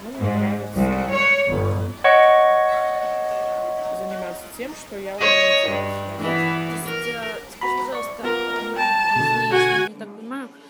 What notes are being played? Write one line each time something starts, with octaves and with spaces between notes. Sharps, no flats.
G#2
C2
C#5
G1
C#5 D#5 F#5 C#6
C#5 D#5
G2
E3 B3 E4
A#4
F#4 A#5 B5
D5 C#6
B3 F4 A#4
G5 A5 A#5
B2 D3
F#4 G#5